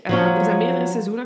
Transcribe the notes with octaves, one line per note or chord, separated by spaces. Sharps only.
F3 F#3 C#4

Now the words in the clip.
Eh, er zijn meerdere seizoenen.